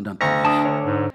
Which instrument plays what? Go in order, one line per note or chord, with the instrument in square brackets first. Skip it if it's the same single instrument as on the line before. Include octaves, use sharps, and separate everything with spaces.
[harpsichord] D2 A#5 C#6
[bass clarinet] D4 [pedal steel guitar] A5 D#6
[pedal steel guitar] D3 C#5
[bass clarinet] G#2